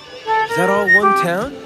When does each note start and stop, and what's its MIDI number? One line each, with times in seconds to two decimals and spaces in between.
0.25 0.47 69
0.48 0.85 70
0.86 0.96 94
1.02 1.22 67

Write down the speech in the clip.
is that all one town?